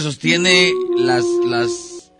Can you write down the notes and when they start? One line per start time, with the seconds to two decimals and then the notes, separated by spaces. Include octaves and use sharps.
0.24 B3
0.34 F4
0.45 F#4
0.87 F4